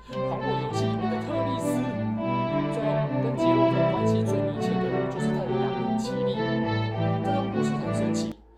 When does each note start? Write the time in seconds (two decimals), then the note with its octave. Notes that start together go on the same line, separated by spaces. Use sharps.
0.11 C3 G3 C5
0.41 C3 G3 A4
0.71 A2 E3 G3 G4
1.00 A2 E3 A3 F#4
1.30 A2 E3 G3 E4
1.60 B2 G3 D4
1.90 A2 G3
2.19 B2 G3 E4
2.49 D3 G3
2.78 D3 F#3 A3
3.08 C3 G3 D4
3.37 B2 G3 E4
3.68 C3 E3 G3
3.97 A2 E3 A3
4.27 D3 G3 D4
4.56 B2 F#3 A3 F#4
4.86 C3 E3 G3
5.16 D3 F#3 A3 A4
5.45 C3 F#3 A3 G4
5.75 B2 A3
6.05 C3 G3 B4
6.34 C3 E3 A3 A4
6.64 A2 G3 A4
6.94 A2 E3 G3 G4
7.23 A2 G3 G4
7.53 D3 A3 F#4
7.83 A2 E3 G3 D4